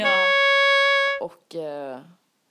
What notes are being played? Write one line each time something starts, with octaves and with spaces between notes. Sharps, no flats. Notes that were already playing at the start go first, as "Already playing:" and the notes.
C#5